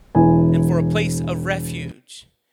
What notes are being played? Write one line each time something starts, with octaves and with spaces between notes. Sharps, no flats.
E1 E3 G#5